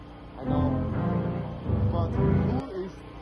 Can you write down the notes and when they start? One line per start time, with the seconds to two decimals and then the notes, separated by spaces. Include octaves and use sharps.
0.44 F1 E2 A2 C4
0.91 E2 A#2 D3 F3 G3
1.61 G#1 D2 G2 B2
2.12 C2 F#2 C#3 E3 G3 B3